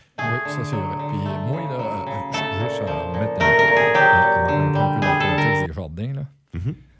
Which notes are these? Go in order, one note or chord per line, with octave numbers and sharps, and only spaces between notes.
A3 G#4
D3
F#3
D3
A3
C#3
F#3
C#3
A3 A4
A#2
F3
A#2
A3 A#4
A#4
A#2
G#4
F#3 G4
A#2
D3
G3
G3 G#4
A4
D3
A#4